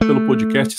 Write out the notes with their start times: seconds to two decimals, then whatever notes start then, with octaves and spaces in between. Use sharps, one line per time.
0.01 A3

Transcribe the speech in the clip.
pelo podcast,